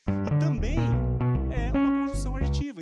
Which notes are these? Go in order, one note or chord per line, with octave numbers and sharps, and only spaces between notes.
G2
D3
D#1
A#2
B1
B2
C2
G#1
C#4
G1
C#2